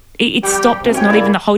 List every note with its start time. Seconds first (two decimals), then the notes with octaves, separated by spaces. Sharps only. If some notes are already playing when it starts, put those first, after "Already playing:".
0.43 F2 G3 G4 G5
0.81 F#2 C3
0.94 C#4 C#5 G5
1.10 C#3 A#3 E4 D5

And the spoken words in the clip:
It, it stopped us. Not even the whole.